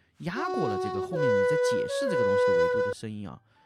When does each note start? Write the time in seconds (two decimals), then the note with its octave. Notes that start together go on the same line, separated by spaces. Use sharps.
0.35 F#4
1.12 C#5
1.16 B4
1.88 C#5
2.08 B4